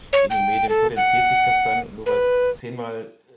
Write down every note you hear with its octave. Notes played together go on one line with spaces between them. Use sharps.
C#5
G5
A4
F#5
B4